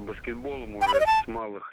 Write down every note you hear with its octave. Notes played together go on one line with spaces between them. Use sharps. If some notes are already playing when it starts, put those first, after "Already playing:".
G5
B5
C#5
D#5
A5